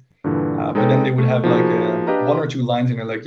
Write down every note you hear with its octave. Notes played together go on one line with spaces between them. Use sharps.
G2 A#2 D3 E3
G#3 D#4 A4 B4 C#5 G5
A3
F3 A#3 D#4 F#4 G#4
D4 G4 B4 D#5 F5 A#5